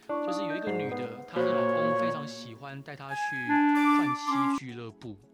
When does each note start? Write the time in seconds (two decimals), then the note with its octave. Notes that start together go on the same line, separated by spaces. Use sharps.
0.09 D4 E4 C#6 D6
0.27 D#4 F5 D#6
0.50 D#4 D#5 G6
0.67 G#2 C7
0.91 B3
1.36 A#2 F#4 C5 C#5
3.09 G#5
3.48 D4
3.76 D6
4.28 C#4 C6 D6